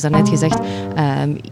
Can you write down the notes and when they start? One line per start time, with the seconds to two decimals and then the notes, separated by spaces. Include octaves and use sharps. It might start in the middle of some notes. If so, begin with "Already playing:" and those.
0.13 C3 G#3
0.51 G2 A#3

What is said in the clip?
daarnet gezegd, ehm,